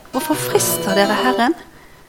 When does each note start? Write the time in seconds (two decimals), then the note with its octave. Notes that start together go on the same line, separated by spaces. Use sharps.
0.14 D#4
0.32 B2
0.50 A#1
0.68 E3
0.89 E4
1.04 C4
1.16 G3